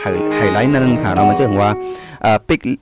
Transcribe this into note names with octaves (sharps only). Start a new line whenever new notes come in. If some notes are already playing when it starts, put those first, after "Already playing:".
Already playing: G#4
D#3
G#3
C3
E2
D#3
E2
E2 F#4